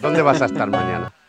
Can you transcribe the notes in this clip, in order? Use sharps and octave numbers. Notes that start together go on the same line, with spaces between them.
F#4 B4 E5
C#4
G#3
B2 C#5 F#5